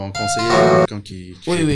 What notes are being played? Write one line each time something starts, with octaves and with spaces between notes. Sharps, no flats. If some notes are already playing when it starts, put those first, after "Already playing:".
F5
F4
A1 A2 F#3 A#3 F#4